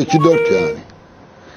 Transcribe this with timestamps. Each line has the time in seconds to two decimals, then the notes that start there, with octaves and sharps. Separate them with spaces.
0.09 G5
0.20 C#6
0.31 A#4